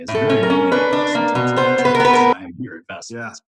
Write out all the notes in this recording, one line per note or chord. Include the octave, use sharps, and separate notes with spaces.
A2
A4
C#4
A#4
C#4
D4 B4
D4
A#3
B2
B3 C5
B3
B4
A#4
B3 B4
A#4